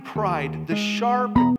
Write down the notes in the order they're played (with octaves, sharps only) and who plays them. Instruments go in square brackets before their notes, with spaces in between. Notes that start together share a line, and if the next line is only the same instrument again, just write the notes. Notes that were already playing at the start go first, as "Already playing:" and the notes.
[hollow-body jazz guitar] D#2
G#3
[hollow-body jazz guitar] E2 A#5 B5 [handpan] B3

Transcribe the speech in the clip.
pride, the sharp